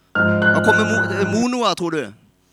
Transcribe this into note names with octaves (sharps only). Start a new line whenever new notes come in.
G#2 F3 F6
F#6
F#6
F#6
A2 F3 F#6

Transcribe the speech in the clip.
Hva kommer mono av, tror du?